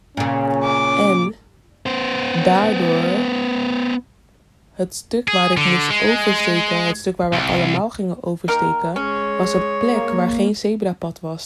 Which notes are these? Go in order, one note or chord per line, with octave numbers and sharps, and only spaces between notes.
A#2 C#3 C#4
D6
B3 C5
G#4
D3
G#3
C2
D#3 A#3 A#4
G#3 C#4 C#5
A#3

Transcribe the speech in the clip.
En daardoor het stuk waar ik moest oversteken, het stuk waar wij allemaal gingen oversteken, was een plek waar geen zebrapad was.